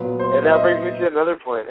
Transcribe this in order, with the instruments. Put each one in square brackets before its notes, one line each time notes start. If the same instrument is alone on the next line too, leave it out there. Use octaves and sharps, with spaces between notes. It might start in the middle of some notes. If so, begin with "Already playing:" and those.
Already playing: [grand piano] A#2 F#3 B3 B4
C5
E5
D#5